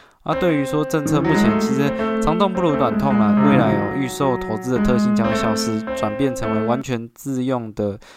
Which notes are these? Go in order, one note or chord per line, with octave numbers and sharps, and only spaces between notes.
C4
D#3
E3
F#3
G#3
A3
C4
A3
C4
C4
A3
G#3
G#3
C3
C#3
D#3
E3
F#3
F#3
G#3
C4
A3
C4
A3